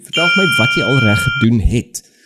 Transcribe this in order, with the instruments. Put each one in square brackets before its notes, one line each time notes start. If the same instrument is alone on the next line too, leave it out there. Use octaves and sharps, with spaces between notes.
[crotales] F6 D7 F7 G7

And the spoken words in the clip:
Vertel vir my wat jy al reg gedoen het